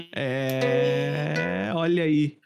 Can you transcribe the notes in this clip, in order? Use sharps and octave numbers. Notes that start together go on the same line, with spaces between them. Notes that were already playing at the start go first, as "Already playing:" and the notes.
B3
B4